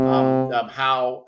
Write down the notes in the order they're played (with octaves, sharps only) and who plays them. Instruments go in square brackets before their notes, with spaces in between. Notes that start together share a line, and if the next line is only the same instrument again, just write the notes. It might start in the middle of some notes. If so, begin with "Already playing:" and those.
Already playing: [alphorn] C3